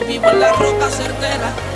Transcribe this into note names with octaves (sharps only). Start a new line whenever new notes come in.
E5
G4
E5
C6
G#4